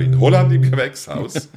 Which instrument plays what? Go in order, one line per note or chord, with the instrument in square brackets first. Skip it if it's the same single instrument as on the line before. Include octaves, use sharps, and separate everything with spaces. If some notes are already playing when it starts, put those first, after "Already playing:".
Already playing: [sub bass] C3